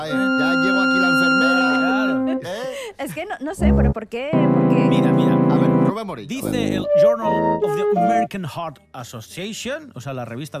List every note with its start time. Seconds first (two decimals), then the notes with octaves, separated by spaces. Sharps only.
0.11 C4 F6
3.60 C#2
4.33 C#3 E3 G3 B3 C4
6.42 G#1
6.84 D5
7.22 E2 A3 E4 C#5 D#5 A#5
7.62 G#4
7.96 B1 A3 E4 D5 F5